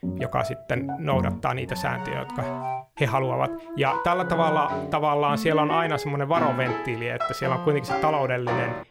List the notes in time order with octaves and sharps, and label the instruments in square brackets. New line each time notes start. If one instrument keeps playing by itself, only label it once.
[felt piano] F#2
E5
E5
C#3
F#5
F#1
[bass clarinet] F#2
[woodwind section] F2 F3 A5 [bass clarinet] F#3
[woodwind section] C#3 F#5 [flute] A#5
[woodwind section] B3
[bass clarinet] C3 [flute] C#5
[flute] G5
[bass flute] E4 [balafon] A5
[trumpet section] B4 [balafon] A#5 C6
[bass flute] C#3 [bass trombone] F3
[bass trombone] F#2 [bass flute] D3 [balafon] G#4 E5 G5
[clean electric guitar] A3
D4
F#4
G#4
[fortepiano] D2 B2
E4 G#4 A4
E5 E6
F3
C#4 G4 F5
D#2 A2 F#3 F4 A#4 D5